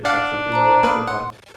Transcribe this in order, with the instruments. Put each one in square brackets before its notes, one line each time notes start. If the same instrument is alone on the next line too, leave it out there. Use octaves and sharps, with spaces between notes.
[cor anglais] D4 [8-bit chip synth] D5 F5 F#5
[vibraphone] C5 A5 A#5
[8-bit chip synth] A#3 B4 [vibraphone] D#6 E6
[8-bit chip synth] F#5 [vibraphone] C6